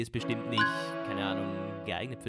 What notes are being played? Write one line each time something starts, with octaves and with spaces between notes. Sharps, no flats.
E3 C#4
C6 F#6 G#6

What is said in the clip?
ist bestimmt nicht, keine Ahnung, geeignet für